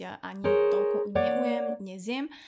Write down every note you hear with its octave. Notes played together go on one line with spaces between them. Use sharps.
G#4 A#4 C5 C#5
A#3 C#5 D5 F#5